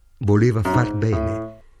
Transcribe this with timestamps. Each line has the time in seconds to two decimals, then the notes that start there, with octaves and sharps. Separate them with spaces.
0.65 F#2
0.73 G#2
1.12 A2